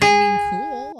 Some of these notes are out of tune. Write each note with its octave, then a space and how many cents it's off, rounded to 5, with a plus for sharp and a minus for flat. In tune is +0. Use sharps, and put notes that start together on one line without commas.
G#4 -20